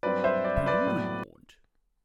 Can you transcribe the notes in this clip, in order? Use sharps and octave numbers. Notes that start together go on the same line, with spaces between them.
G2 F#3 C4 B4 D5
C5 E5
D5
E5
B4 D5
A2 F#3 B3